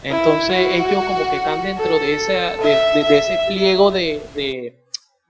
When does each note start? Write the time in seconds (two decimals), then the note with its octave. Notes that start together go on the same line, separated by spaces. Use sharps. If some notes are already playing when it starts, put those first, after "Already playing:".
0.10 E4
0.52 F#4
1.78 A4
2.61 E5
3.04 E5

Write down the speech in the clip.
Entonces ellos como que están dentro de, esa, de, de, ese pliego de, de,